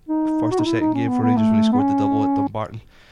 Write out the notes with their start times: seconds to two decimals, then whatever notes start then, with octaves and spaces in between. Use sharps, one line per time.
0.09 D#4
0.51 F#4
0.59 D#4
0.65 E4
0.80 D#4
0.94 C#4
1.08 B3
1.22 B3
1.37 A3
1.72 B3
1.79 C#4